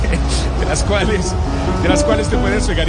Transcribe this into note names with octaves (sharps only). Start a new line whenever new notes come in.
C#3
E4
F#3
C#4
F#3
F#3
C#3
F#3
D4
D4
B3